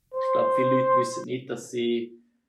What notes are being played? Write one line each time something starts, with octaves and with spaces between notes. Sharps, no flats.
C5